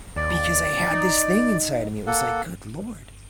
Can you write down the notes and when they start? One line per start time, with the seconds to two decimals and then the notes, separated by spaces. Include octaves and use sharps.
0.16 D#2 D5
0.80 F3
0.91 D#4
2.07 A#3 A4 F#5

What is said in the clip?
because I had this thing inside of me. It was like, good lord,